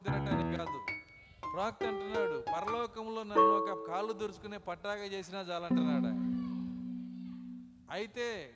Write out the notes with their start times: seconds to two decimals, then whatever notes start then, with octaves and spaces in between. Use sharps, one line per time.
0.07 C#2
0.31 E2
0.66 B5
0.88 C#7
1.43 C6
1.81 G4
2.14 A#4
2.47 G#5
2.67 D6
3.35 E4 A4 C#5 C#6
5.70 F#3 B3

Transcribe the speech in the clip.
తిరగటానికి కాదు. ప్రాక్త అంటున్నాడు పరలోకంలో నన్ను ఒక కాళ్ళు దురుచుకునే పట్టాగా చేసినా చాలంటున్నాడు ఆయన. అయితే